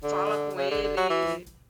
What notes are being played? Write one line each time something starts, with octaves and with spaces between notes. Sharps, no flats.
D3
C#3
D3
D3
F#3
E3